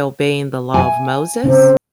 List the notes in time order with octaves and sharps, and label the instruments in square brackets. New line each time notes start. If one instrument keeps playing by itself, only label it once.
[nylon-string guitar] G#5
[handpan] C#3 C4